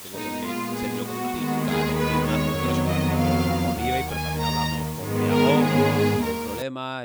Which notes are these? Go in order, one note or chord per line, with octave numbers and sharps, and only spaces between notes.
A#2 G#3 B3 D#4
F4
G#4
F#4
D#2 D#3 G#3 B3
G#4
B4
C#5
F2 D#3 F#3 B3
D#5
F5
D#2 D#3 A#3 F#5
G#5
A#5
G#2 D#3 G#3 B3
A#4
G#4
D#2 D#3 A#3 A#4